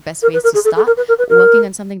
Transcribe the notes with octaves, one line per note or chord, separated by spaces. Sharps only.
A#4
B4
A#4
G#4
A4
A4
A#4
B4
A#4
B4
A#4